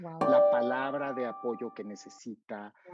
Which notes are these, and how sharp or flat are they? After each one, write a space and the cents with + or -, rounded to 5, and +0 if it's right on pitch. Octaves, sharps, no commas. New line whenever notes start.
D5 +0 G5 +0